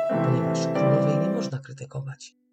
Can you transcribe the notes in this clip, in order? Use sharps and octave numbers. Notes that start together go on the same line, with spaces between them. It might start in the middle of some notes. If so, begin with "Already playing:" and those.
Already playing: E5
C3 E3 A3 C4
E3 G3 C4 D5